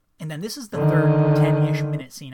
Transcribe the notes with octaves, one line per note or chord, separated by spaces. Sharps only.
D3 D#3